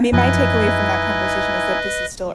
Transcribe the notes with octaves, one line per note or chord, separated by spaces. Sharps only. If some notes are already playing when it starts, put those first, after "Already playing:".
F#2 F3 D#4 E4 B4 D#5 G#5